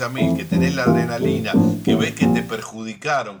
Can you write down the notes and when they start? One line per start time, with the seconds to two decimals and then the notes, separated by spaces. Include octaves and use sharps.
0.18 F2 E3 A3 E4
0.51 F1 F2 C3 F3
0.85 G2 E3 A#3 F4
1.20 G1 G2 E3 A3
1.53 A1 A2 F3 A#3 D4
1.87 A1 A2 G3 A#3 E4
2.21 C2 A#2 F3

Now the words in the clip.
a mil, que tenés la adrenalina, que ves que te perjudicaron,